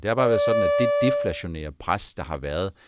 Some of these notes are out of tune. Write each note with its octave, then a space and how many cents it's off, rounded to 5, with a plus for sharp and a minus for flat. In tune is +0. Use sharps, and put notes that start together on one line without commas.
D5 -20